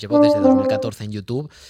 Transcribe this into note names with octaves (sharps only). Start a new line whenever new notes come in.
D4
C4